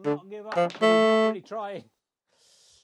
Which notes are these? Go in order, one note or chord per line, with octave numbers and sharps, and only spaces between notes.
D3
F3
A3